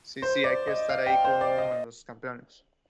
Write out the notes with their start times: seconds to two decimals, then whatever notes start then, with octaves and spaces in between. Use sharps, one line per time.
0.22 C5
0.44 D5
0.67 D#5
0.89 F5
1.06 G5
1.25 C5
1.41 D5
1.58 D#5